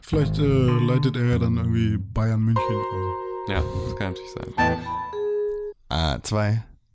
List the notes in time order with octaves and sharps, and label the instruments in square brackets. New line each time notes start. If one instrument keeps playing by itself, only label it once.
[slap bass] G#1
D3
[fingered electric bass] F2 C3
[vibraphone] F#4 A#4 [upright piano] C5 A#5 C6
[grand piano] E2 A2 [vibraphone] B4 [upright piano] D#5 G5 [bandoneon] A5
[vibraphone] B5
G#4